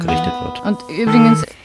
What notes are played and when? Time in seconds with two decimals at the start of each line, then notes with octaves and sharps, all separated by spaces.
0.08 B3
1.07 D#3 A4